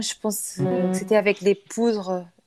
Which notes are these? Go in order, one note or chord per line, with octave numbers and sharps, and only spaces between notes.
C#3
F#3
B3
F#3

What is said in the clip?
Je pense que c'était avec les poudres.